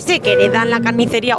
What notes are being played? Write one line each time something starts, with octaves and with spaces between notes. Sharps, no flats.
B2 B4
A#3
F#3
B2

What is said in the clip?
sé, que heredan la carnicería.